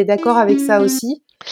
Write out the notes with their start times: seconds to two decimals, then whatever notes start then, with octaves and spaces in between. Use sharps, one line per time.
0.18 E4
0.49 C#4
0.79 C4